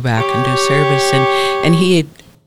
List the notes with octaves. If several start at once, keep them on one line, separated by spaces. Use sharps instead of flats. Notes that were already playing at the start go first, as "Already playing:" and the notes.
G4 C#5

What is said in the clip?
back and do service. And and he had